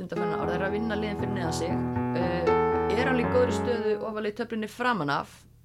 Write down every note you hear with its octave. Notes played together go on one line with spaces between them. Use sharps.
G#3 G#4
E2
E2
E2
B2
E2
B2
B2
E2
E2 A4
E2
E2
F#2
G#3
G#3